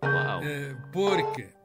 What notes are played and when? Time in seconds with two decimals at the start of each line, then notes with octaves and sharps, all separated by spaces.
0.03 C#3 C#4 G#4 A#4 G6
1.07 G#4 A4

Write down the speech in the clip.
Uau! Uh, porque,